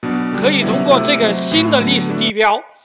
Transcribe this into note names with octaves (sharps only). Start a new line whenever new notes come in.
B2 F#3 B3 D4
D3 G3 D4
C3 F#3 B3 E4
C3 E3 A3 E4
F#3 C4 E4
A2 E3 A3
D3 F#3 B3
E3 A3 D4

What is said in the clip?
可以通过这个新的历史地标